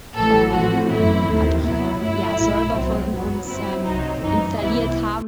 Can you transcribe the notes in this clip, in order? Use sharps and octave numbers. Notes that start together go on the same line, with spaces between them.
A1 A2 E3 A3 A4
A2 E3 A3 C4 F#4
G1 F#2 E3 A3 C4 E4
D#2 D#3 A3 C4
C2 B2 F#3 B3 E4
G1 F#2 F#3 A3 E4
B1 A2 F#3
C2 B2 F#3 C4
G1 F#2 F#3 B3
G1 G2 F#3 C4 E4
C2 C3 F#3 C4 D#4
G1 F#2 E3 D#4
C2 C3 E3 G3 B3 E4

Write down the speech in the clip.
ähm, einfach ja Server von uns ähm, installiert haben.